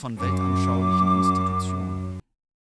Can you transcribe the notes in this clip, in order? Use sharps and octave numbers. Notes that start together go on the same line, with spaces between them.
F#2 D6